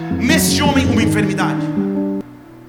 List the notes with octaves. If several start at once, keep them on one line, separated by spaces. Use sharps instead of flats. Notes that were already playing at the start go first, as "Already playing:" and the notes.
Already playing: E3
F2
F#3
F#1
F2
G#2
D#3
G3
D#3
D4
G3
D4